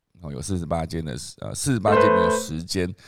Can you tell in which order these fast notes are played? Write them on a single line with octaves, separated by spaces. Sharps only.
A3 C5 B4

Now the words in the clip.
哦，有四十八间的，呃，四十八间没有时间，